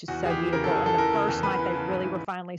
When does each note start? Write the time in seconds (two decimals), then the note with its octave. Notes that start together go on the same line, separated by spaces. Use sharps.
0.08 E2 F#4
0.23 E2 G#4
0.30 G4
0.38 E3
0.53 C#3 A#4
0.64 E2 A4
0.75 G#4
0.83 E2 A4
0.98 E3 A#4
1.13 C#3
1.29 E2
1.43 E2 B4
1.59 E3
1.74 C#3
1.89 G#2
2.04 E3